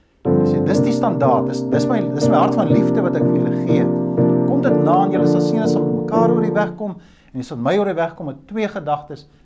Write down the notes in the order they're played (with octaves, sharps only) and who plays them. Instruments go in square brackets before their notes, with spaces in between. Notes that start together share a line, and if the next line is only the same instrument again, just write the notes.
[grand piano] G2 D3 F3 C4
C3 A#3 D4
C3 A#3 D4
C3 A#3 D4
C3 A#3 D4
C3 F3 A#3 D4
C3 F3 A#3 D4
C3 F3 A#3 D4
C3 F3 A#3 D4
D3 F3 A#3 D4
D3 F3 A#3 D4
D3 F3 A#3 D4
D3 F3 A#3 D4